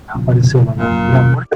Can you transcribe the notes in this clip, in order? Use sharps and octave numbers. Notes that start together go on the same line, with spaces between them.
A#2 C#3 F3
F1 F#2 A#2
G1 D#2 C#4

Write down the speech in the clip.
apareceu lá na Filarmônica,